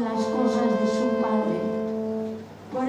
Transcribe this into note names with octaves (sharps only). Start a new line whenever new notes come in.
A3 C5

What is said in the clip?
las cosas de su Padre. Por